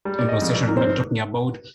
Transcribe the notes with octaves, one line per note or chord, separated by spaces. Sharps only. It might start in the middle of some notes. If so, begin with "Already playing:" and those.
G3
D5
D#5
F2
A#4
C4 C5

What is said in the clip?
you know session we're going to be talking about.